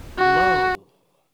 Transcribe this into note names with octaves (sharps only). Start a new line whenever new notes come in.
F#4